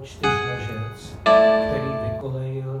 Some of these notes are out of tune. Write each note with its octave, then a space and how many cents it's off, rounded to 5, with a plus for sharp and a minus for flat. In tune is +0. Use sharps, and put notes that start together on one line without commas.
G#4 +0 F#5 +0
A3 -5 E4 +0 D5 +5